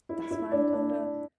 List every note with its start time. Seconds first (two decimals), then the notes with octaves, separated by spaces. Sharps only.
0.09 E4
0.31 E4
0.52 D4
0.73 D4